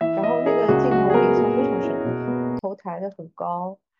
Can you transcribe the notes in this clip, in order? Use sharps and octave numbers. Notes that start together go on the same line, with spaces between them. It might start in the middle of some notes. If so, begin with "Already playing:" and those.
E3 E5
E4 D#5
G#4 A#4
C#2 F#4
F#3 F#4
G#4
B3 A#4
A#2
C#4
E4
B2
B3